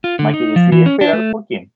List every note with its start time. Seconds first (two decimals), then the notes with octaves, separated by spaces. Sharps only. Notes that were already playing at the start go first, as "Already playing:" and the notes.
0.04 F4
0.19 D3
0.34 D#4
0.56 F3
0.72 E3
0.86 C#4
1.01 D4
1.13 A3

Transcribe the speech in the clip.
Maki decide esperar, ¿por quién?